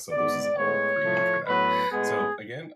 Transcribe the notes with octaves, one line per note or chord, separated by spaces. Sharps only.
G#2 G#3 B3 D5
A2 G#3 B3 C#5
A2 F3 A3
A2 F#3 B3 B4
A2 G#3 B3 G#4